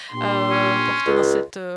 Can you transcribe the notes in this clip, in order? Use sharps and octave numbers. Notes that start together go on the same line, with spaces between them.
A#2 D4 G4 C6
C#4
C#2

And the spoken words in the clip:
porté dans cette,